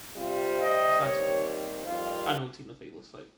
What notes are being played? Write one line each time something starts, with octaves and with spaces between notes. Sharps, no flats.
C3 G3 C4 F4
D#5
D#2 D#3 G3 C4 C#5
F2 D#3 G3 C4 F4